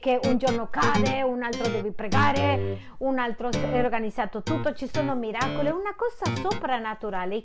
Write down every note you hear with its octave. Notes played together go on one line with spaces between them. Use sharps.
A#2 A#3
A#2 A#3
A#2 A#3
G#2 G#3
C3 C4
C4
A#2 A#3
G#2 G#3
G2 G3
D2 D3
A#2
C3
D2 D3
A#2
C3
A#2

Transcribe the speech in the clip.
che un giorno cade, un altro deve pregare, un altro è organizzato tutto, ci sono miracoli, è una cosa soprannaturale.